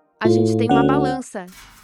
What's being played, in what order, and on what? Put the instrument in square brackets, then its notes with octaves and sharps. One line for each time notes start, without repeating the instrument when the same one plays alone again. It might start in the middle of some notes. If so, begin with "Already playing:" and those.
[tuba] A2 [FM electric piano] F4
[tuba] D2 [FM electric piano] C#4 F#5